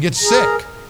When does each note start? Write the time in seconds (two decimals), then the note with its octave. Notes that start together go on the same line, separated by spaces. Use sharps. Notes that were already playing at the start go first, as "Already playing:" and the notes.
0.18 A#5
0.22 G#4
0.27 A#4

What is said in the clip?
get sick.